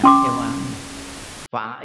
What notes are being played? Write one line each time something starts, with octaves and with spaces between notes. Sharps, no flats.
C#4 C6 D6